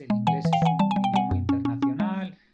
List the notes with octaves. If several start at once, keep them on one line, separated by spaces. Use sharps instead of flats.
G#3
E3 F#5 G#5
E3
F5 G5
E3 F#5 G#5
G3 A5
G#5
G3
G5
G3 F#5 G#5
F#2
C#4
C#4
C#4
G#3